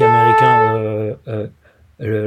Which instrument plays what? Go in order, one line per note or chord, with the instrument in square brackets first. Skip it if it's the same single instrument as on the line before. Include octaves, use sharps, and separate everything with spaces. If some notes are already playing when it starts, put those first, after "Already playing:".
Already playing: [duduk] A4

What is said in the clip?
américain le